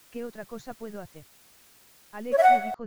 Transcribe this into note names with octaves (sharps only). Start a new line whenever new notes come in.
C#5
E5
F#5